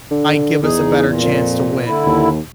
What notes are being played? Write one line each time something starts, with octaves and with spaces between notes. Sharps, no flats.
D3
E2 D#4 G#4
A#2
F2
D3 E4
D#2